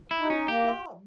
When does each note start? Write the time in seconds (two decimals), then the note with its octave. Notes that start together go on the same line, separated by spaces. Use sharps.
0.11 E4
0.20 D#4
0.30 C#4
0.48 A#3 G4